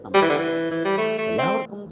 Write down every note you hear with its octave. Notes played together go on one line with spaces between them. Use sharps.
G3
E3
D3
E3
E3
G3
A3
A3
C4